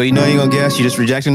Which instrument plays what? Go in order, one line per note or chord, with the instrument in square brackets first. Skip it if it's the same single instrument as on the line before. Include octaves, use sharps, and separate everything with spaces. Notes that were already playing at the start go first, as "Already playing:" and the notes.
[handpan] B2 E3 A3 [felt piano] G3 [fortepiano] C#4 E4 [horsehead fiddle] C#5